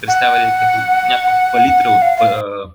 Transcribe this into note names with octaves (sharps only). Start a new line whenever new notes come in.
F#5
F5
F5